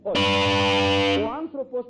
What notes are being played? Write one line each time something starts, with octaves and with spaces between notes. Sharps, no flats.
D4 B4